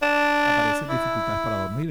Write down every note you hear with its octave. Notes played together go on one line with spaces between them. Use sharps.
D4
E4